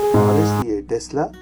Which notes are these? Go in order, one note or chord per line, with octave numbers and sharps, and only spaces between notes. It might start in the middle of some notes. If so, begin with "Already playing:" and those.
Already playing: G#4
G#2